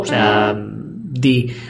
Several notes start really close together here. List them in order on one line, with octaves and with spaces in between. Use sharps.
D4 G#3 D#4 G#4 F4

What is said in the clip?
O sea, di,